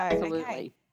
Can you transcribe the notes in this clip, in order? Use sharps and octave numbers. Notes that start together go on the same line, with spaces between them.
E3 G#3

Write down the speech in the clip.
absolutely. Okay.